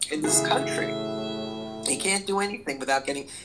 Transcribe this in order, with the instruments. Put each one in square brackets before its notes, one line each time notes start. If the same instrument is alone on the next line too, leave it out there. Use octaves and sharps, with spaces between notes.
[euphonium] A2 [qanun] C#3 E3 [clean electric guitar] F#4 G#4 [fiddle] E5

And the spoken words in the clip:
in this country. You can't do anything without getting.